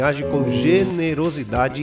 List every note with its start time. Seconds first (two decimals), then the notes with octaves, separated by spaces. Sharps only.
0.22 E2 G#4 C#5
0.38 B2
0.45 F#4 B4
0.53 E2
0.68 F#3 F#4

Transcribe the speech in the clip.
age com generosidade